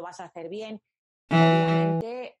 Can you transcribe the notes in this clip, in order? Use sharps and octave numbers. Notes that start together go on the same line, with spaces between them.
E3